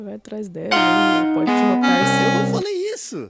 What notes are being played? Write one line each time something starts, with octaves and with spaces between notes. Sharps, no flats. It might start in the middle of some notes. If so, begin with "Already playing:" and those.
D#4 F4 F#5
G#3 B3
C#4
C2